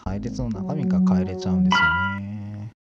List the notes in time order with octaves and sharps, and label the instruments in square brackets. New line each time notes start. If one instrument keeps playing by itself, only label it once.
[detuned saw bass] G#1
F#3
[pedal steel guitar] B5 F6